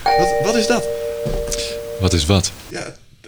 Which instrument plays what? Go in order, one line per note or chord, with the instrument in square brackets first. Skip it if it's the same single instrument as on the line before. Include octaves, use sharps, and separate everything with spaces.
[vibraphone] A#4 D5 [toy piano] G5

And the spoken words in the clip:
Wat, wat is dat? Wat is wat? ja,